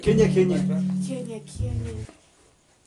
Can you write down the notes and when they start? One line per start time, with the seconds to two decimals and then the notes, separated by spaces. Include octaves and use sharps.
0.06 D3 F#3 D4
1.55 E2 A2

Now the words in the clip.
Kenia, Kenia. Kenia, Kenia.